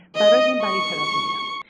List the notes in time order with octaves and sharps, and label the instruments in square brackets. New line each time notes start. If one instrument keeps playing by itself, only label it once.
[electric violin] D#5
C#6